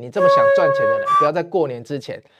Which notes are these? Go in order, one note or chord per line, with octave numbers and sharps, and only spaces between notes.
C#5
D6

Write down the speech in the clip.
你这么想赚钱的人，不要在过年之前